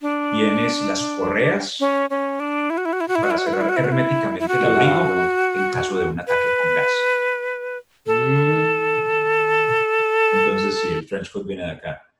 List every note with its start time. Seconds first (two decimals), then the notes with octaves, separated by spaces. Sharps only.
0.02 D4
1.80 C#4
2.10 C#4
2.40 D4
2.70 E4
2.78 F#4
2.85 E4
2.93 F#4
3.01 E4
3.08 F#4
3.15 E4
3.23 F#4
3.31 E4
3.38 F#4
3.47 E4
3.53 F#4
3.61 E4
3.69 F#4
3.77 E4
3.84 F#4
3.92 E4
4.39 E4
4.48 F#4
6.27 B4
8.07 A4